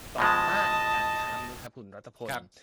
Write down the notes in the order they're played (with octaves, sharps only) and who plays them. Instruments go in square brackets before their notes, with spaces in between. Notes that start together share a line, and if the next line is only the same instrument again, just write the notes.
[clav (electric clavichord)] B2 F3 G#3 [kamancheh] D#5 A5